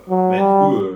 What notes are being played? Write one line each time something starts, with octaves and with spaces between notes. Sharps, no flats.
F#3
G3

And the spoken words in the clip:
mais du coup,